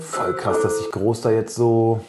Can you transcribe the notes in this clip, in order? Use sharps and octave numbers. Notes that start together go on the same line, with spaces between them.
F#4 C5 E6
E4 A4 C5 D6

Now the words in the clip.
voll krass, dass sich Groß da jetzt so.